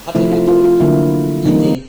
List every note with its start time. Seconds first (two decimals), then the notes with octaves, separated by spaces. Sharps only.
0.15 C3 F3 A3 E4
0.32 F4
0.48 F4
0.64 F4
0.80 D3 F#3 A#3 E4
1.45 C3 E3 G3 A#3 D#4